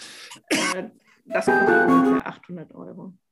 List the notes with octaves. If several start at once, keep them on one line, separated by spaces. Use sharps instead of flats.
E5
B3 G4 G#4 G6
F4 A4 F#6
C4 C#6
G#4